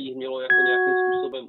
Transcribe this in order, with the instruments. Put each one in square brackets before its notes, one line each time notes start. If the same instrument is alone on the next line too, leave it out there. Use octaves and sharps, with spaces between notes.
[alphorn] F#4 [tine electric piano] G#6